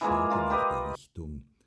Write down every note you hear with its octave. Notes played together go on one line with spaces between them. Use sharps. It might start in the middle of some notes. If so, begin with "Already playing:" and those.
E3 G#3 A#3 F4
F4 A#4 D5
G4 B4 D#5